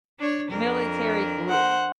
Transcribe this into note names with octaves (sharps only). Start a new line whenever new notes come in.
D4 C#5
F2 D4 A#4
C5 F#5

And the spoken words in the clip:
military group.